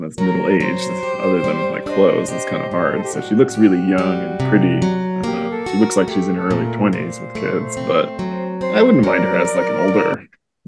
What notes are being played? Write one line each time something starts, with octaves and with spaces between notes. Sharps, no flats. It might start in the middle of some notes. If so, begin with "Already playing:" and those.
F#3 A#4
F#3 C5
G4
G3
D5
D4 C5 D#5
G4 C5 D#5
A2 C5 D#5
A4
G4
G3 F#4
G4
G3
C3
F#3
A#3 G4
A4
F#4
A#4
A3 G4
A4
A#2
A#4
A#2 C5
A3
C4
F#3
C4 C5
F#3 A#4 D5
F#3
F#3